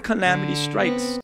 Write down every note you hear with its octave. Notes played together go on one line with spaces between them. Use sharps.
D3
B3 C4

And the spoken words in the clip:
calamity strikes.